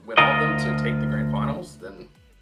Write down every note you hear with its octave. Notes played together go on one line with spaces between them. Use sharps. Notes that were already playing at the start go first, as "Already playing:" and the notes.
D2 F4 A#4 D#5